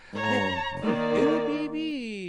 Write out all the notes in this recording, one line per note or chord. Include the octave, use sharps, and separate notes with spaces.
C#5 A#5
D#3 A#3 D5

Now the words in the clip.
おーうん。NPB